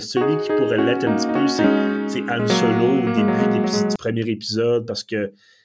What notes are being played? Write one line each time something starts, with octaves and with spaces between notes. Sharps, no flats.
F#4
D#4 G#4
D#4 G#4
C#4 F#4
A#3 D#4
D#4
C#4 F#4
D#4
G#3 C#4
G#3
F#3 A#3
A#3
G#3
F#3
G#3
F#3
G#3